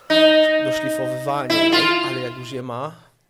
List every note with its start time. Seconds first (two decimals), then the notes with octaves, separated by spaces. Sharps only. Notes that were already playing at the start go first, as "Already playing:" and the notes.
0.10 D#4
1.50 E4
1.72 F4